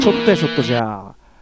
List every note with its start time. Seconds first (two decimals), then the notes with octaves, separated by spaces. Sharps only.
0.03 E3 A#3 A#4
0.33 E3
0.63 E3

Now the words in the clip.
ちょっとやそっとじゃあ。